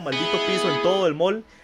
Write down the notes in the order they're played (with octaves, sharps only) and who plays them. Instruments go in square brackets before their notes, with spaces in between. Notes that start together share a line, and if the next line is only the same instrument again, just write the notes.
[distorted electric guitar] B3 [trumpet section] E4 G#4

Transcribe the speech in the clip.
maldito piso en todo el mall.